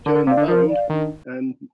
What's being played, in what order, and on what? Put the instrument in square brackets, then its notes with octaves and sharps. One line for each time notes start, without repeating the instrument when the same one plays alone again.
[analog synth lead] D3 [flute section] A#4
[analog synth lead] D3
[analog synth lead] C3 [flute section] D5 F5
[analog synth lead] D3
[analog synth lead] F3 [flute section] A#4
[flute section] D5 F5
[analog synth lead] D#3 [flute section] D4